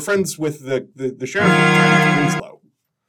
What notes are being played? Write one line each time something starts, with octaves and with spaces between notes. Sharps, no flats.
D#3 F#3 F4 F5 F#5 G#6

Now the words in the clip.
friends with the, the, the sheriff at the time was Winslow,